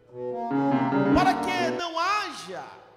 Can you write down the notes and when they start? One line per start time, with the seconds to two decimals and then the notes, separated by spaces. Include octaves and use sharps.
0.10 B2
0.31 A#3
0.51 C#3 C#4
0.71 C3 A#3
0.91 C#3 G3
1.06 C#3
1.12 D3 A#3
1.32 A#3
1.53 B2